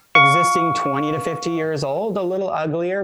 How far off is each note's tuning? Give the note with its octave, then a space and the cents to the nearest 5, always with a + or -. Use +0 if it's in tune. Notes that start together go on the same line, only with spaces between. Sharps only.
F5 +20 C#6 +15